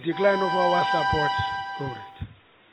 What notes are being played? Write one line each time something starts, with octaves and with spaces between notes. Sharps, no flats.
G5 B5